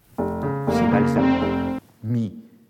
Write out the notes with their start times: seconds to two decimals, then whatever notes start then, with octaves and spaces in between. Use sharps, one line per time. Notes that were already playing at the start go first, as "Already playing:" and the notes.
0.18 F1
0.43 C#3
0.67 F1 A#3
0.92 C#3
1.16 F1 C4
1.41 F1